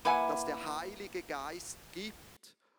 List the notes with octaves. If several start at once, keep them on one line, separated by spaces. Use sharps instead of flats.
A#3 E4 B4 E5 F#5 G#5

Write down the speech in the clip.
dass der Heilige Geist gibt